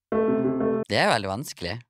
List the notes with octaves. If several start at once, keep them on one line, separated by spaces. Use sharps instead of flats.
A3
C3
C3
A3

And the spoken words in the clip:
Det er veldig vanskelig.